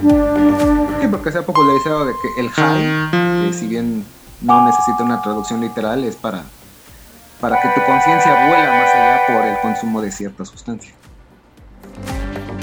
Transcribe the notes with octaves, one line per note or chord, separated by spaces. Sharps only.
D4
C6
D#3
F3
F#5 G#5 D6
B4 D5 F#5 G5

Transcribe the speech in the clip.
Sí, porque se ha popularizado de que el high, que si bien no necesita una traducción literal, es para, para que tu conciencia vuela más allá por el consumo de cierta sustancia.